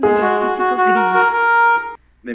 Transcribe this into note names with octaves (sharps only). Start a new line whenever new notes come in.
G#3 G#4
F#4
F#4
F#4
F#4
A#4
A#4
A#4